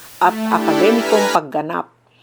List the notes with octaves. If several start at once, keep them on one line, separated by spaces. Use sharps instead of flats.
A3
D4 E4 G4 A4
B4 G#5 A#5 F6 B6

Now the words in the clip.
at akademikong pagganap.